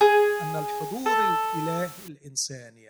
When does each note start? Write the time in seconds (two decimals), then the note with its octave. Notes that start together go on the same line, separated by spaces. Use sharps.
0.01 G#4
1.06 A4